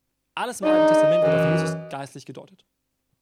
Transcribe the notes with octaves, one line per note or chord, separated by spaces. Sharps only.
G#3 D4 D#4 D#5
F#2 E3